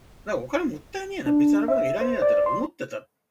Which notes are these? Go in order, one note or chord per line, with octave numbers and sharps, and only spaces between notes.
D4
E5
C5
D5
C6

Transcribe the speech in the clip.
なんかお金もったいねえな、別にアルバムがいらねえなって思ってた